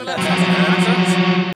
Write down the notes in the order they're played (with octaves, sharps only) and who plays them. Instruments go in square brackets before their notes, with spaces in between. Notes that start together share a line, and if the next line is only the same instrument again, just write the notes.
[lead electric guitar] F3 F#3